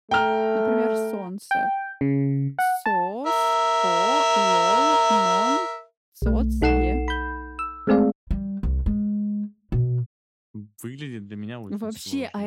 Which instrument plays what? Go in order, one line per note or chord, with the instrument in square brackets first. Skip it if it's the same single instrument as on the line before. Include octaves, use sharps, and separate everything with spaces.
[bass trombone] A3 [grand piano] G5 A#5 F6
[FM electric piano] G5
C#3
F#5
A5
[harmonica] A#4 E5
[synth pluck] B1 A3
B1 D#4 A4 F#5 C7 E7
B5 G6
E6
G#3 A3 C4 G#4 D5 F5
[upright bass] G3
C2
G#3
B2